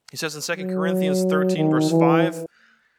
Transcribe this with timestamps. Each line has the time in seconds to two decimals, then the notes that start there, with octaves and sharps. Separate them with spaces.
0.56 F#3
1.57 D#3
1.90 E3